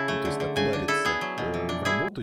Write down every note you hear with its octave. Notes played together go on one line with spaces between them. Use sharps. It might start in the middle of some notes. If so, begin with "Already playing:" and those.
Already playing: C#3 E4 A5
A3
D3
D3
C#3 G#5
D4
E4 A4
B3 G#4
F#3
B2
E3
D4
E4 G#4